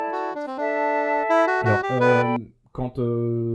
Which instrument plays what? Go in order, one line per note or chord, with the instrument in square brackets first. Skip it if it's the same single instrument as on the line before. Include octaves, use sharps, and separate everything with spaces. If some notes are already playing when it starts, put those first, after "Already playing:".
Already playing: [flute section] E4 A4 D5 A5
[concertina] F#4
D4
C4
[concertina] D4 [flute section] A4 E5 A5
[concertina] E4
F#4
F#4
G4
[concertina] B3 B4 [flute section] A4 D5 G5 B5